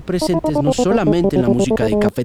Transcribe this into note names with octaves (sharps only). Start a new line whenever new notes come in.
D#4
E4
D#4
D4
C4
B3
A#3
G#3
G3
F#3
G3
G3
A3
A3
G#3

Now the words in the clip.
presentes no solamente en la música de Café